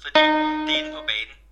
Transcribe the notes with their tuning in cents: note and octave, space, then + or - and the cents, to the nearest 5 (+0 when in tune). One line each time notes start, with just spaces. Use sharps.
D#4 -20